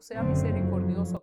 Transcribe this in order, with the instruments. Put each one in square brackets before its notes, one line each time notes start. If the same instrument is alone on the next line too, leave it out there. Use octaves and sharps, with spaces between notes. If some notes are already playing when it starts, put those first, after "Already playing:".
[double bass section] F#1 D3 A3 C4
F2 F#3